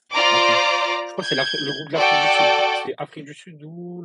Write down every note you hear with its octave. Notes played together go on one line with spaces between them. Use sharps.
F4 C5 D5 A#5 C6 D6
G6 G#6
F#4 A4 D5 G5